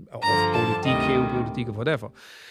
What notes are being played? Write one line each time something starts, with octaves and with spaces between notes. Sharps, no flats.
G2 D3 F3 A#5
A5
D2 C3 D#3 G3 D#5